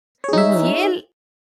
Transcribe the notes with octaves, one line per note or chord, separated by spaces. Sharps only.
D#4 G#4 C#5 E5